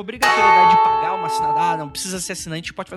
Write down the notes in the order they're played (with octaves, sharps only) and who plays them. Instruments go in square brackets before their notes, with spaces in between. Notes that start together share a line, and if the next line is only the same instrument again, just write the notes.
[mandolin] F#4 G#4 A4 D#5